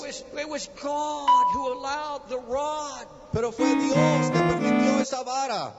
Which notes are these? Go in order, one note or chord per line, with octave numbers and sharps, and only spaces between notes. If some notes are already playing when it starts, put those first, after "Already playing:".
B5
C#4 D#4
D#3 B3 C5
E3 F4
A3 B3 D4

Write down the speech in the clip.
was, it was God who allowed the rod. Pero fue Dios que permitió esa vara.